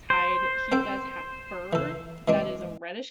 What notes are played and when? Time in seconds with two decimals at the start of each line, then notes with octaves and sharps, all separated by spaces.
0.10 C5
0.72 C4 A4 G5
1.73 E3 A4
2.28 E3 G#3 D4